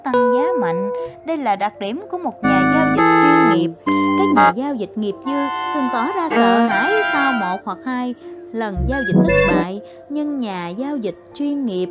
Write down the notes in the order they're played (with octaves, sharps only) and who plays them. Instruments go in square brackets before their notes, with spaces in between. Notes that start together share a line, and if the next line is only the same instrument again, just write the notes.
[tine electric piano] B4
[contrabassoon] G#1 [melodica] D5 F#5
[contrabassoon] E3 [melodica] G#4 A4
[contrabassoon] G2 [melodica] C6
[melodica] C#4 D#4 G#4
[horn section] F#5 A5 C6
[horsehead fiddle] A#3
[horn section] E4 F5 [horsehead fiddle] G5
[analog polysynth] C2
G#6
D#3 F#3 G#3 A#3 B3 E4
G1 B4 C#5 A6 C7 E7
F3 G3 B3 D4 D#4